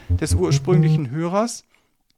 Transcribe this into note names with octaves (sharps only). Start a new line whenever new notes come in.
F2
F2
C#3
D#3